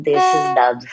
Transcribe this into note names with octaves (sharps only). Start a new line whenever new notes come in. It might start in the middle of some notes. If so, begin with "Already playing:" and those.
F#4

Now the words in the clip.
desses dados